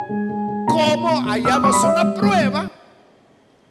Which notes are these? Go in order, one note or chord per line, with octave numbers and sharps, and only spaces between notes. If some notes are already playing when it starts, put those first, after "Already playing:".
Already playing: G#5
G#3
G#3
G#3
A#2 A#5
A#2
B2
E2
E2 E6
D#6
G3 C#6
B5
G3 E5
G3
G2
G2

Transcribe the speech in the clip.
cómo hallamos una prueba